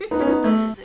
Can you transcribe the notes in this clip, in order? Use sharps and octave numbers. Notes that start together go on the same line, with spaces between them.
B3 D#4
C#4
B3 D#4
A3